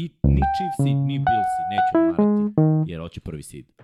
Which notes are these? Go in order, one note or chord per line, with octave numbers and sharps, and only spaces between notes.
C#2
G5
C#3
F#5
F#5
E4
G#3
D#3